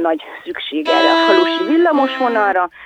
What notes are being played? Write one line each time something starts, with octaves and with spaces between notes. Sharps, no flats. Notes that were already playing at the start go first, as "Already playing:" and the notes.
E4
C4